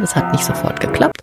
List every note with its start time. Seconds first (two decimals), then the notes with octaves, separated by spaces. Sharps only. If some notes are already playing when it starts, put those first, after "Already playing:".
Already playing: C2
0.16 C3 F3
0.50 D2
0.86 C#3 E3 G3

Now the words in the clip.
Das hat nicht sofort geklappt.